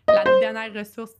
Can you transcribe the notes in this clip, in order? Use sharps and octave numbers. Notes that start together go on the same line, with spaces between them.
D#5
C5